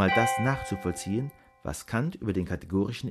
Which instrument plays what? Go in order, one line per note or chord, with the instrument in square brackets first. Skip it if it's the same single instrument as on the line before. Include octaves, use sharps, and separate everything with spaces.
[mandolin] C5 F#5 G5 [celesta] B6 D7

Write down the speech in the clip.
all das nachzuvollziehen, was Kant über den kategorischen